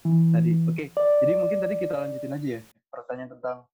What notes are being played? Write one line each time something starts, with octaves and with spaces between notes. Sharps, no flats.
E3
D5